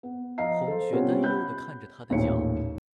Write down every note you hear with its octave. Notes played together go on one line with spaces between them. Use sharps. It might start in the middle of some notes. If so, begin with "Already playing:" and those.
B3
F3 D#5 F5 A#5 C7
A4 C5
C3 G3 B3 C#4 F4
B5 F#6 G6
A1 D#2 A#2 C#5 C#7